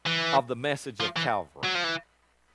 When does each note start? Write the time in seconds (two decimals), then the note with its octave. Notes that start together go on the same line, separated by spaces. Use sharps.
0.06 E3
1.00 F3
1.16 E3
1.64 F#3
1.75 F3
1.84 E3